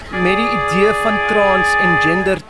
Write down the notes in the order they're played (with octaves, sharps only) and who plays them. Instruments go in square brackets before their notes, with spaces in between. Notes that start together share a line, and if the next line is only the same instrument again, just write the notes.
[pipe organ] G#4 D5